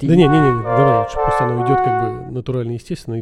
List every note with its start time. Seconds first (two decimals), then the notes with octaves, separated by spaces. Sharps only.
0.21 F#4
0.65 A#4 C5 D5 F5
1.15 A4 C5 D5 F#5
1.56 F#4 F#5